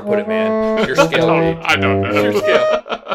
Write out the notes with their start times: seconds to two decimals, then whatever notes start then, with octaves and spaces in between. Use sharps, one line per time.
0.03 G#3
0.25 A3
0.92 E3
1.11 E3
1.70 G2
2.02 G#2
2.43 D#5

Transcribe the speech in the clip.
to put it, man. It's your scale, I dude. I don't know. It's your scale.